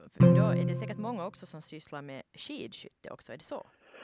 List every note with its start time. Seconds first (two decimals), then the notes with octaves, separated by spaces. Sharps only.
0.20 C3 F3 C5